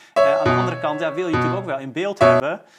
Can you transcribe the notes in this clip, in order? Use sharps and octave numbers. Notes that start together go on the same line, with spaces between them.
C#5 E5
B2
B2
B2 C#5 E5